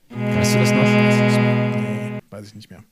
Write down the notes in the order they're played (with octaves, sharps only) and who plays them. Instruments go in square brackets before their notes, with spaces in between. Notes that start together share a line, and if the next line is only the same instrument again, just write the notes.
[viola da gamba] B2 G#3